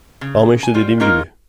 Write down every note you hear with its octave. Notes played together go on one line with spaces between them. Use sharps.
C#3
G#5
G3 F4
A#3 C#4 D#4 F4 A#4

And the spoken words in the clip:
Ama işte dediğim gibi